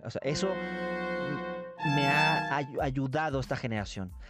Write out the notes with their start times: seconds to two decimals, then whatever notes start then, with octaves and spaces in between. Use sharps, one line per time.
0.24 B1 F3 F#3 F#4 C5
1.79 B1 D#3 F5 G#5 A5